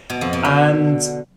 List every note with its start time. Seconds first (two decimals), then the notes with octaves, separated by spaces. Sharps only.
0.10 B2
0.21 F2
0.33 B2
0.45 D3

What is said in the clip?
And